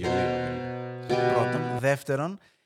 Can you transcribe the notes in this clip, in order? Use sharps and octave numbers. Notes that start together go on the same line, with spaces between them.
B2 C5 A#5
B2 B3 G4 G#5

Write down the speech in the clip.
Γελοίο, γελοίο. Πρώτον. Δεύτερον,